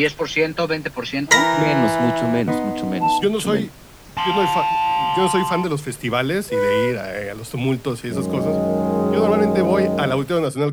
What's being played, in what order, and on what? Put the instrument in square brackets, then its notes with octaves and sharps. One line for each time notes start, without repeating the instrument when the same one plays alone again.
[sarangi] E3 [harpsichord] A#4 [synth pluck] A#5 B5 A#6
[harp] B3 D#4 C6
[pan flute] A5
[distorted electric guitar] A5 C6
[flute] B4
[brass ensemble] F#2 D#3 G#3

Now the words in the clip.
¿10%, 20%? Menos, mucho menos, mucho menos. Yo no soy, menos. yo no, fa- yo no soy fan de los festivales y de ir a, a los tumultos y esas cosas. Yo normalmente voy al Auditorio Nacional